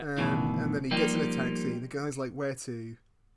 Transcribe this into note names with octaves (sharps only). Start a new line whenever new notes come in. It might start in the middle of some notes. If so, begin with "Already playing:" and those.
D2 G2 B2 D#3 E3
F3 G3 A#3 D#4 G4